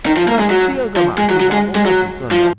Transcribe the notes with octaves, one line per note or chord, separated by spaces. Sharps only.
D#3
F3
A#3
G#3
F#3
F3
G#3
F#3
F#3
G#3
G#3
F#3
F3